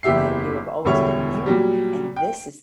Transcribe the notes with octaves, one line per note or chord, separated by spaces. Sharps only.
F#1 E2 G4 E5 C7
E1 D2 A2 G3 E4 C#5
A#2 F#3 G3
G5